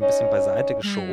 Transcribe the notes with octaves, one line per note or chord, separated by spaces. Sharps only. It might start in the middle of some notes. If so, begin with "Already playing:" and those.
Already playing: C#4 D#4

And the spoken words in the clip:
ein bisschen beiseite geschoben.